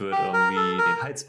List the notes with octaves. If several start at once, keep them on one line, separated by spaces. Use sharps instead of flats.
G4
A#4
A4
A#4